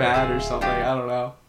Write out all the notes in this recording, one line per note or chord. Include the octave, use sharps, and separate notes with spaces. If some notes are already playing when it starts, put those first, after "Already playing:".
D1 F4 G#4 E5
D4 F4 G4